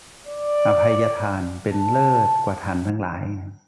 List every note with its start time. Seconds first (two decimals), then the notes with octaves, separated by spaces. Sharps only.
0.27 D5
1.72 A5